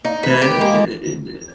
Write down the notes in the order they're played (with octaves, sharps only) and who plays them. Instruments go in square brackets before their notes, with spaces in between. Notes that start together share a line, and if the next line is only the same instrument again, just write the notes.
[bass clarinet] A#3 [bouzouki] D#4
[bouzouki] B4
[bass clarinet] A3
[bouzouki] G4
[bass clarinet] G#3
[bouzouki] A#3